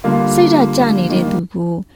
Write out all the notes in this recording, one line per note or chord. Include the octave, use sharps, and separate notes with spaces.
D3 G3 A#3 F4
D#3 G3 A#3